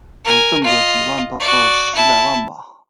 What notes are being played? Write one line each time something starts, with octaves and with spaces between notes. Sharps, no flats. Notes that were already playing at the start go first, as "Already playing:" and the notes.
A#4 G#5
F4 D#5
F#4 D5
E4 A5